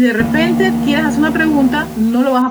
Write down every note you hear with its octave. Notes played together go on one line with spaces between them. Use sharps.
D2 E3 A#3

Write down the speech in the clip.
de repente quieres hacer una pregunta, no lo vas